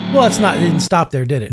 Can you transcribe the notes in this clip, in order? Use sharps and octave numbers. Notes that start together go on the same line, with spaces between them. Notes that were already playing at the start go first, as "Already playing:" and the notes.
Already playing: A2 F#3
A3 C#4